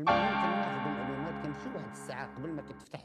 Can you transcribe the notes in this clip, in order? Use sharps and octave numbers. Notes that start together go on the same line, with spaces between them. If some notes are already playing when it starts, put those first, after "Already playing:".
C#2 D5 F5 G5 A5 C#6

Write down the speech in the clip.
المهم كناخذوا معلومات كنمشيو واحد الساعة قبل ما كتفتح